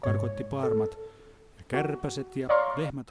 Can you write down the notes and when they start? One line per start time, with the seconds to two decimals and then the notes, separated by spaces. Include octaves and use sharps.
0.03 G#2 C#5
0.63 A4
1.74 F#4
2.49 C#5 D5 F5 A#5 C6 C#6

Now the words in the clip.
karkoitti paarmat ja kärpäset ja lehmät